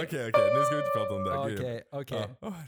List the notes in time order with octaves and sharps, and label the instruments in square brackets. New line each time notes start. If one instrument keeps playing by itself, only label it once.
[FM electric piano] C#5 D6 [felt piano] D5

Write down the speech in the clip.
Okej, okej, nu ska vi inte prata om det. Okej, okej.